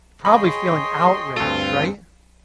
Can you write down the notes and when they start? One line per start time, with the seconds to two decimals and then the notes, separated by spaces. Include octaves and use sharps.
0.25 G#4 C#5 D#5 G5 B5 C6
1.37 D2 G2 C4 F4 A4